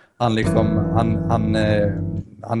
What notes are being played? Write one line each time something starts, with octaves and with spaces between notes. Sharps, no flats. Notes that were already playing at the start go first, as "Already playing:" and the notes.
G1 F#2 E3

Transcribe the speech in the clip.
han, liksom, han, han, eh, han